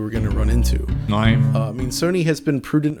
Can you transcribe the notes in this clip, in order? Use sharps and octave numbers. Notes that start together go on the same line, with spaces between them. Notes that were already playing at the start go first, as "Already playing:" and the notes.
A1 F2
B1
A1 D3
A2 C#3
C#4 D#4